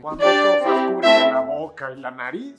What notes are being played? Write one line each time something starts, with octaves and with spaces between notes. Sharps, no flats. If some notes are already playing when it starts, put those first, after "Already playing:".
D4 G4 D5
C4 E4 G4
A3 C4 E4 E5